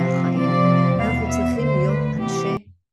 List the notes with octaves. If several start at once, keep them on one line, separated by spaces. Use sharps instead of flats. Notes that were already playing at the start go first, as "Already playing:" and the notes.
Already playing: C3 F3 C4
C3 F3 C4 D5
E2 B2 B3 F5
E5
D2 D3 A3 C5
B4
C3 E3 B3 G4